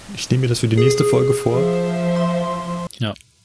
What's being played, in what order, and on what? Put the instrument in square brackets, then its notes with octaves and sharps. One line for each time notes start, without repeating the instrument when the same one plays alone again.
[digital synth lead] G#4
[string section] F3 C5 E5
[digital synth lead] C6